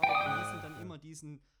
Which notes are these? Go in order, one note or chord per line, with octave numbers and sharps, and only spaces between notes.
G5
D5
D#6
G5
F#6